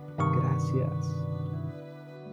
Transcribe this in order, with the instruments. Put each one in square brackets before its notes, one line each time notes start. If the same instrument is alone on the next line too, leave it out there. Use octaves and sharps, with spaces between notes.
[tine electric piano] G2 C3 D#3 C#6